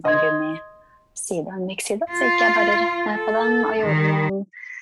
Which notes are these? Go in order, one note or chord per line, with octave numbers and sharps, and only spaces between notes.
D#5 C6 G#6
F4
A4
D#3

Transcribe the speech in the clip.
sånn gummiside og en myk side. Så gikk jeg bare rett ned på den og gjorde noen